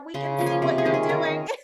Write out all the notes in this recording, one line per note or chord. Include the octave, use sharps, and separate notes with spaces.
C#3 C6
F3 A#3 C#4
G#5
C3
G#4
D#3 G#3 C#4
G#4
D#3 A#4
G#4